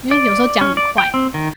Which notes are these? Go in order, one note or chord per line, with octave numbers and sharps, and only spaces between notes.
D5
C#4
D5
G5
C4
D#3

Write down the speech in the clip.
嗯、因为有时候讲很快嘛，